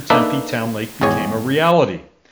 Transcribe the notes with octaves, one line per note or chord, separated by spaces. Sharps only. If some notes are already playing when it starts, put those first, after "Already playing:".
A#3 D4 D#4 A4 B4 E5
G#1 E2 G#4 C#5 G#5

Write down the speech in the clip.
Tempe Town Lake became a reality.